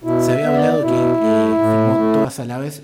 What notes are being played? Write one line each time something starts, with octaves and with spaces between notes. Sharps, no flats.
B2 E4
E5
B3
D5
B2 E4
A3
A2
A3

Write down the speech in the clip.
se había hablado que eh, filmó todas a la vez.